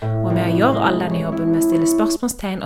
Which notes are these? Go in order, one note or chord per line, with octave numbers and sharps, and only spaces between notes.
A2
C2
G#3
C#5
E4
C#6